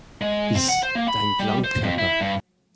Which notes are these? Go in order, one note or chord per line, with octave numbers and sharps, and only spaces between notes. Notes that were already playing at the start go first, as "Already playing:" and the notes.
G#3
C4
F#5
C5
A#3
B5
G3
C5
F2
E4
G2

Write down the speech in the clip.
ist dein Klangkörper.